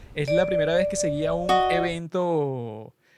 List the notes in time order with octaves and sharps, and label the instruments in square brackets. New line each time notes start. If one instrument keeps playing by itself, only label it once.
[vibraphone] D5
[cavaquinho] F#4 D#5